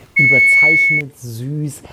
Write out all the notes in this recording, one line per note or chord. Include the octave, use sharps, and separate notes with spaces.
C#7